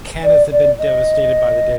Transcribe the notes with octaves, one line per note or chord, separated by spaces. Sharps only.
D5
D5
D#5